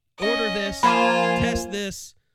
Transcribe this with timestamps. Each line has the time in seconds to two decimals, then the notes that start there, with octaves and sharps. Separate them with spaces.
0.19 C#4 D#5
0.83 F3 A#3 F4 C5 G#5 B5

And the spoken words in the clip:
order this, test this.